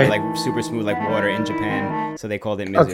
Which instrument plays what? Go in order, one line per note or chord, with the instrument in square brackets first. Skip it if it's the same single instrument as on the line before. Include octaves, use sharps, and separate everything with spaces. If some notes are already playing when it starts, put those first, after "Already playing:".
Already playing: [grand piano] E3 [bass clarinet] A3
[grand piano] D#3
D#3
[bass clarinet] B3
A3
[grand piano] D#3 [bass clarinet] G3
[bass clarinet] G3
[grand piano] D#3
[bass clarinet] E4
[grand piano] D#3 [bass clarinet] C4
[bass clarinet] G3
[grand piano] D#3 [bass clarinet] A3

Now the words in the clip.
did like super smooth like water in Japan, so they called it Mizu.